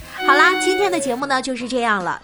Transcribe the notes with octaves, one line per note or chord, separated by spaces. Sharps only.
D#4 F#4 F#5
C#5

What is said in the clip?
好啦，今天的节目呢就是这样了。